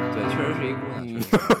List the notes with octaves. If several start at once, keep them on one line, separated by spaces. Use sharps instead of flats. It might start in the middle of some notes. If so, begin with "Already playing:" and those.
Already playing: G2 B2
A2 C3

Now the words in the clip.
对，确实是一姑娘，嗯确实